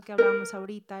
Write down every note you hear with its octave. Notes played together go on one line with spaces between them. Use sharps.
A#4